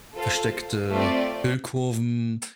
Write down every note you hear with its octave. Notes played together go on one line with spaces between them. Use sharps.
F4 A4 C5 F5
A3 C4 F4 D5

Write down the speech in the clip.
versteckte Hüllkurven